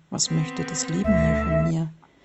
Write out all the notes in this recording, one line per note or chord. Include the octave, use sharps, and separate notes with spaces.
B3 C4
D2 B2 D3 A3 E5